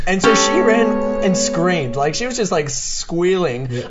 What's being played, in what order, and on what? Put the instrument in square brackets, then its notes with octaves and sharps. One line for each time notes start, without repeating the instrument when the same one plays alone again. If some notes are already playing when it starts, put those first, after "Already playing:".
[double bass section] G#3 B3 [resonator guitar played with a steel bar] C#4 G4 A4 [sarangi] C#5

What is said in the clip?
And so she ran and screamed, like she was just like squealing Yeah.